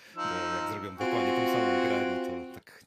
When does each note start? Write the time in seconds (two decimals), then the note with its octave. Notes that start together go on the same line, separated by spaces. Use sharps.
0.16 F3 D#4 E6
0.99 C4 F4 F#4 G#5